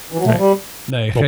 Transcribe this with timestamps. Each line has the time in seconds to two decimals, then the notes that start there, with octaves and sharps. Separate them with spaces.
0.12 E3
0.19 F#3
0.25 A3
0.32 F3
0.38 G3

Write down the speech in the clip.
nee, Nee, Klopt.